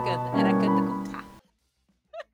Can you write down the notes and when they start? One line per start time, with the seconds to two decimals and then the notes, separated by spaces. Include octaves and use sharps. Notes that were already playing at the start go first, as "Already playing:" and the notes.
Already playing: B2 A5 B5
0.32 G3 A#3 C#4 E4
0.67 B5